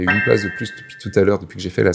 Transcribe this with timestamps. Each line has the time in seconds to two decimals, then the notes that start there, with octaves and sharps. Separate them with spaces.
0.07 G6 A6 A#6 C7 E7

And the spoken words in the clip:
a eu une place de plus depuis tout à l'heure, depuis que j'ai fait la